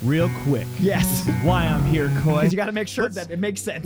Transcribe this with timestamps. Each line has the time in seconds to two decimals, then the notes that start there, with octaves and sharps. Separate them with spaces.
0.20 B2
0.95 F#3
1.27 B2
1.47 B1
1.66 A1
1.78 F1
1.99 C#3
2.29 E3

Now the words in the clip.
Real quick. Yes. This is why I'm here, Coy. Because you got to make sure Let's- that it makes sense.